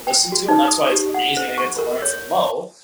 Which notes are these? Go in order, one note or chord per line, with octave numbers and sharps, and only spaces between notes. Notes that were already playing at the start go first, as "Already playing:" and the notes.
G5
F#4
D#4
D#6
G4
F#5
C5
C#6
A#4
C#5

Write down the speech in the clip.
listen to, and that's why it's amazing I get to learn from Mo